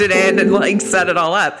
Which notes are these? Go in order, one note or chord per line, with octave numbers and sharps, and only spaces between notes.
A3 B3 C4 F#4 G4 A4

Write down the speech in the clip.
it in and like set it all up.